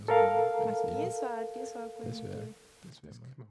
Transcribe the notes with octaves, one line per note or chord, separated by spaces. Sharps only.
A4 A#4 F5